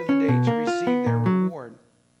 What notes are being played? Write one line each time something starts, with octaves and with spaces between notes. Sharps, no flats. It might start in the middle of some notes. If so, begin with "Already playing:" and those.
Already playing: B4
C#4
B2
A#3
F4
B3
A#2
F#3